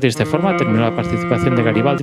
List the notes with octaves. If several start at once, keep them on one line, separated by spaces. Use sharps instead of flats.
D#3
F3
F3
D#3
F3
F3
D#3
F3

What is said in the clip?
triste forma terminó la participación de Garibaldi